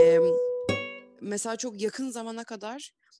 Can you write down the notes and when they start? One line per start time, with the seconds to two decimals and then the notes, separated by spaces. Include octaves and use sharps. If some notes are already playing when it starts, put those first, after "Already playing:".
Already playing: B4
0.69 C#5